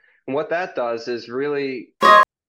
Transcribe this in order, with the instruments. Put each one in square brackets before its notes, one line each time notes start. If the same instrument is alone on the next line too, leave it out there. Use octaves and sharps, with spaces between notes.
[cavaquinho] C#5 D#5 [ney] C6